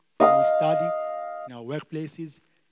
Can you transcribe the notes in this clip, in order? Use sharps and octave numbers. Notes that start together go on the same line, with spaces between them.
D#5 F5 D#6